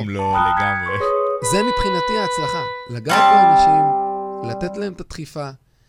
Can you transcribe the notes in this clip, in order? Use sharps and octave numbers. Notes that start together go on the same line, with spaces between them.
A5
G5 A#5 B5 D#6 F6 F#6
G#6 B6 C#7
B4 C6 C#6
G#4 C#5 D#6
B4
G3 C4 A5